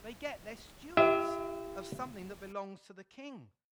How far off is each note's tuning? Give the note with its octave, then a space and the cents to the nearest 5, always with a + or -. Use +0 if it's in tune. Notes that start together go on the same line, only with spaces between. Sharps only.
E4 +40 G4 +0 E5 -25